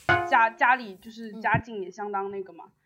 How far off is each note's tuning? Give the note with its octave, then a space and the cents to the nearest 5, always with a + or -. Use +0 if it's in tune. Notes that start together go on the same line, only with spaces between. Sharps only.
F4 +0 G#4 +15 F#5 -15